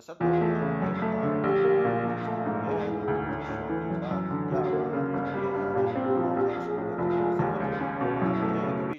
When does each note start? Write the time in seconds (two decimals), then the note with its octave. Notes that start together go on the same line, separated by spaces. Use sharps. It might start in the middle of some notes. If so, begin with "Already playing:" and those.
0.21 E2 F4
0.41 A3
0.61 C#3
0.82 F#2
1.02 A3
1.23 D3
1.44 A#1 G4
1.64 A#3
1.85 A#2
2.05 A#1
2.26 A3
2.46 G#2
2.67 E1 G#4
2.88 E3
3.08 D2
3.29 A2
3.49 A2
3.69 E3
3.90 F#2
4.11 F#2
4.31 D3
4.52 D#2 F#4
4.72 A#3
4.93 C#3
5.14 G1
5.34 G3
5.54 G2
5.75 A#2 G4
5.96 C4
6.06 G4
6.16 F3
6.36 A#1 G4
6.57 A#1
6.67 G#4
6.78 A2
6.98 F1 F4
7.19 G#3
7.39 D#2
7.60 C#2
7.81 C#4
8.01 B2
8.21 F#2 E4
8.42 A3
8.62 C#3